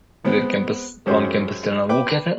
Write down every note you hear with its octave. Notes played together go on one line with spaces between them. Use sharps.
G#3 B3 C4
F#2 G#3 C#4 F#4 G4 C5
B4 G5 D6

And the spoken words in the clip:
अगर कैंपस ऑन कैंपस चलना वो क्या था?